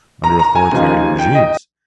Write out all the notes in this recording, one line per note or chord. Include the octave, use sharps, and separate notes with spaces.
A#5
A#5
G#5
D#2 C#3 F3 A#3 D#4
G5
D#5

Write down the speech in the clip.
under authoritarian regimes,